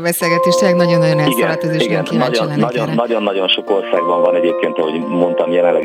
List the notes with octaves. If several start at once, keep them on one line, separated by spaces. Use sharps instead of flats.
F3 C5 C6
A#3 D#4
F3 C5 C6
A#3 D#4
F3
A#3 D#4
F3 D5 D6
A#3 D#4
A#3
F4
A#3 D5 D6
F4
A#3 D5 D6
F4 C5 C6
A#3 D#6
F4 D#5 D#6
F3 D5 D6
C5 C6
A3 C4
A#4 A#5
F3 C5 C6